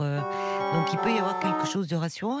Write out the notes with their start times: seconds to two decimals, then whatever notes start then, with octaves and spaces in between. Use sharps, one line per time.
0.17 G3 F#4
0.60 C#4 C#6
0.97 F#3 A4
1.42 D#4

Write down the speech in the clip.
euh. Donc il peut y avoir quelque chose de rassurant.